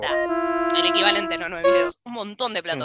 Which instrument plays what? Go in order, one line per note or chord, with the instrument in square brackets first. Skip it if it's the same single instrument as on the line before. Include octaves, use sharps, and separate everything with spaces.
[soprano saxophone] F4 [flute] D#5
[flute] E4
[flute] F4 [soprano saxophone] C#5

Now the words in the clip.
plata el equivalente, no 9 mil euros, un montón de plata.